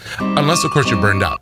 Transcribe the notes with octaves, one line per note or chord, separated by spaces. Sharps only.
G3 C4 D#4 D6
D6
C#6
G3 C4 D#4 C#6
D6